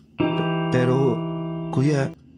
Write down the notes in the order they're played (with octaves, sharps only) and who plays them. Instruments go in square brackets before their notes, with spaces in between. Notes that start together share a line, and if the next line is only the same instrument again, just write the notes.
[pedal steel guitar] E3 G4 [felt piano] D#4